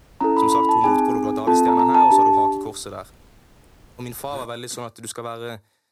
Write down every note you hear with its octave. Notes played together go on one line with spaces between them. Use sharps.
C#4 E4 A4 A#5
B5
B5
A5
C4 D#4 G#4 G#5
C4 F4 A4 A5
A#5
A#5
A5
D4 G4 A5